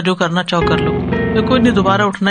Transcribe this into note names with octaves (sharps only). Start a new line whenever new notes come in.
C2 F2 B2 G#4
A3 A#4
A#2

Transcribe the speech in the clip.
جو کرنا چاہو کر لو۔ کوئی نہیں دوبارہ اٹھنا